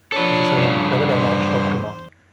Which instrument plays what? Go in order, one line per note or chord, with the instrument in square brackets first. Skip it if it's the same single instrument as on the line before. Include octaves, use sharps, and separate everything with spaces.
[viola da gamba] F3 D4 C#5 [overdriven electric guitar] A4 B4
[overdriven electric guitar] G2 C#3
[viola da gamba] E2 C5